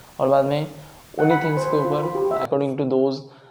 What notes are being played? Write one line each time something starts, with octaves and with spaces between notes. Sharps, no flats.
F#5
B5
G#5
C5
C5
F4
B5
G4
E5